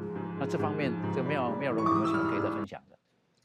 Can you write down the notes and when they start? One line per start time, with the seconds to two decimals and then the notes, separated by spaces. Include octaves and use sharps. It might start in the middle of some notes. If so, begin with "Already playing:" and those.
Already playing: G#2 F3 G#3
0.15 G#2
0.37 G#3
0.59 G#2
0.82 F3
1.03 G#2
1.26 G3
1.48 G#2
1.70 E3
1.78 C#6
1.86 D6
1.91 G#2 D#6
2.05 E6
2.13 G3 F6
2.35 G#2